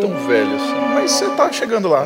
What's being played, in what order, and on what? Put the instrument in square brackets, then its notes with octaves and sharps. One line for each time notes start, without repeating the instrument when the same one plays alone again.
[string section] B3 C#4 D5